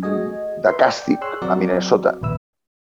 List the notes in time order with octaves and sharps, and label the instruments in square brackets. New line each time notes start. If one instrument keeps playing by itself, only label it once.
[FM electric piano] A3 F#4 G#4 D#5 G#5
A#4 B4 E5 C6
D5 G5
G#4 C#5 C6 E6 F#6
F#3 C4 F#4 A#4 D5
A#1 D#2 C#3 B4 E5 E6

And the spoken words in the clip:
de càstig a Minnesota,